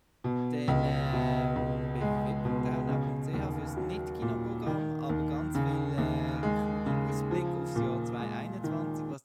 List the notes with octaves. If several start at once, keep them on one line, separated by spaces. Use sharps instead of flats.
B2
C#2
B2
C#2
G#3
B2
C#3
D#2
F#3
A#2
D#3
D#2
C#3
D#2
G#3
C#3
F3
A#2
G#3
D#3